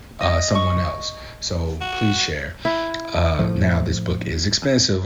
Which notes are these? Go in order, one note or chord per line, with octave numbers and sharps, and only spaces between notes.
D#5
C#6
F#4
E4
A2 F3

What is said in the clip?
uh, someone else. So please share. Uh, now this book is expensive.